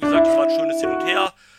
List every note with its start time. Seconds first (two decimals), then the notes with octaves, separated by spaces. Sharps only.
0.02 D4
0.14 E4
0.83 F#4